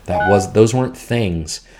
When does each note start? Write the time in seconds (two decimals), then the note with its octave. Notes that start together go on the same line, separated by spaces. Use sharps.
0.09 D#5
0.15 G#5
0.20 F#6
0.25 F#5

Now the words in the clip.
That was those weren't things